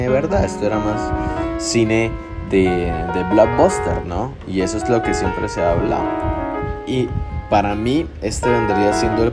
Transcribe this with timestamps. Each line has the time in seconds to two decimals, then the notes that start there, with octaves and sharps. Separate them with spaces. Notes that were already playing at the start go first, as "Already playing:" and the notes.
0.08 G#3
0.30 F#3
0.72 D#4
0.93 F#4
1.15 D#4
1.36 E4
2.66 F#4
2.88 F#4
3.09 A#4
3.31 A#4
3.43 G#4
3.56 F#4
3.69 G#4
4.60 E4
4.81 F#4
5.03 G#4
5.24 A#4
5.57 G#4
5.80 E4
5.90 F#4
5.98 D#4
6.06 E4
6.21 D#4
6.38 C#4
6.54 G#4
8.43 A#4
8.48 G#4
8.70 F#4
8.91 E4
9.12 D#4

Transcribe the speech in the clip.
de verdad, esto era más cine de, de blockbuster, ¿no? Y eso es lo que siempre se ha hablado. Y para mí este vendría siendo el